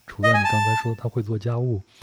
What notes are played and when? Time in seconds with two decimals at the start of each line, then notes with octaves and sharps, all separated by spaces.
0.24 D#5
0.34 G#5
0.44 A5